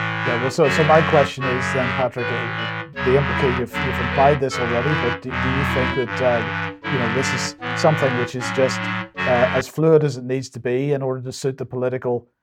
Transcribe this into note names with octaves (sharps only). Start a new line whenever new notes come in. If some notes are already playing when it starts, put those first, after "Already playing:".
Already playing: A2 E3
E4
F#2 D3 F#3 F#4
F#2 C#3 F#3 F#4
G4
A2 E3 B4
D5
E2 C#3 F#3 C#5
E4
E2 D3 F#3 D4
B4
F#2 E3 A4
E4
E2 B2 F#3
E4
G2 E3
G2 D3 F#3 E4
D4
A2 E3 B3
B3
A2 F#3 C#4
D4
F#2 D3 F#3 F#4